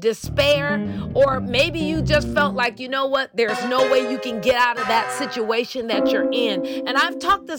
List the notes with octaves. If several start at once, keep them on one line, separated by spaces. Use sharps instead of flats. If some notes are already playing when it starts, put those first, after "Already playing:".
D1
D#3
G#3
G2
D#2
E1
G2
E1
F#3
C2
A#2
G3
A#3
G#4 C5 D#5
C3 B3
C4 C#4 E4 C5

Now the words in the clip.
despair, or maybe you just felt like, you know what, there's no way you can get out of that situation that you're in. And I've talked to